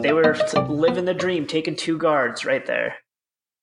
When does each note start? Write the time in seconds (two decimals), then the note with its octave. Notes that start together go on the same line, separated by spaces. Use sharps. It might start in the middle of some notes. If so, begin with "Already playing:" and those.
Already playing: A#2
0.08 E5
0.24 B3 D#5
0.40 D#5
0.56 C2 D5
0.88 B3
1.20 C#5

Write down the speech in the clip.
They were living the dream, taking two guards right there.